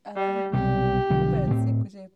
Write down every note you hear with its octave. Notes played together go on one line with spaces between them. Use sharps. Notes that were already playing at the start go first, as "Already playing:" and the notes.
G3
B1 C3 G3 G4
B1 D3 F3
A2 C4